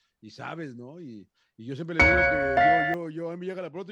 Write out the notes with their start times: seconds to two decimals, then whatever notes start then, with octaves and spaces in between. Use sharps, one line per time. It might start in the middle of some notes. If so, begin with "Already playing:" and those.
2.00 C#5 F5 F#6 C#7
2.57 F5 A6 B6